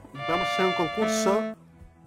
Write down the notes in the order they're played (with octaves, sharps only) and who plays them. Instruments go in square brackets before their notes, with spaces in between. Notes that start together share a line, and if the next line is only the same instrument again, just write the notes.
[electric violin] D5 F5
[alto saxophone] A3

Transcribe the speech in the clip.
vamos a hacer un concurso.